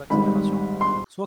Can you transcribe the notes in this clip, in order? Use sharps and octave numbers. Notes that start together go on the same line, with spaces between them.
G#1 G#2 D#3 G3 B5
C6